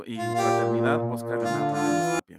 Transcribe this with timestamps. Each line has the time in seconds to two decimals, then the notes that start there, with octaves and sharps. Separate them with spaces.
0.18 A#2 F4
0.35 F4
0.38 G4
1.02 A#2
1.43 D3 F4
1.72 F4
1.86 E3